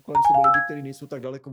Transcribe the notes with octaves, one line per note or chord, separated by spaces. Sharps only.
A#5
G#5
F5
E6
G#6